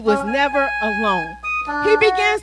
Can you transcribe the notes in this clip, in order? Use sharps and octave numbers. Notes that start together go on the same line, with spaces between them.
C#4
G#5
G#5
D#6
D4
F#4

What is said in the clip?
was never alone. He begins